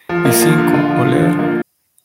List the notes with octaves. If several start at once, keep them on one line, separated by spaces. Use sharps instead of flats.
F3
A#3
F3
D3
F4
F3
D3
F3
A#3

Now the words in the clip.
y cinco, oler,